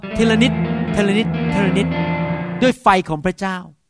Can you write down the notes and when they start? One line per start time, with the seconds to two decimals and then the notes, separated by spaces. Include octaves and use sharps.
0.03 G3
0.11 A3
0.19 E2 A#3
0.42 A3
0.54 F3
0.65 A#3
0.88 D3 A3
1.22 E2
1.34 A#3
1.49 D4
1.57 E2 C4
1.91 F3 D4
2.26 D3